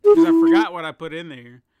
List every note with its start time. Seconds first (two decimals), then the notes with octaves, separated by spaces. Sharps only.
0.05 G#4
0.16 E4
0.27 E4